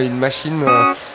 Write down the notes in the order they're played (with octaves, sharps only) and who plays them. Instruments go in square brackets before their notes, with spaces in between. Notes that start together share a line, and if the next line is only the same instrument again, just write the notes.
[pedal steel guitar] C#4 F#4 [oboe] D#6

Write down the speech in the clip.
une machine